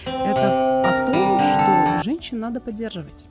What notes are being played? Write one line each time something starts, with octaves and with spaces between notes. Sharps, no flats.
C4
C3
A#4
G3
D3
A4
F2